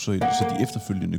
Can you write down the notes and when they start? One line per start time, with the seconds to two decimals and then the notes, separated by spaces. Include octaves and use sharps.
0.21 A#3 F#5
0.41 A#3